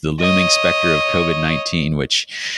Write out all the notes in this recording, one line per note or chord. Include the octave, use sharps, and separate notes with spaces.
C#5 D#5